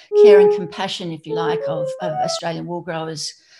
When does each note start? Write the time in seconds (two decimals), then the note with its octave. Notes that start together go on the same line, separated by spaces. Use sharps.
0.11 G#4
1.29 A4
1.44 A4
1.60 C#5
1.75 C5
1.99 D#5
2.13 F#5
2.23 E5